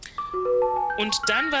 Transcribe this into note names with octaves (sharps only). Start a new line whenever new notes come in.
D6
F#4
B4
A5
G#5
G6
C#6
F6
A#6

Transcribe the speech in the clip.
und dann war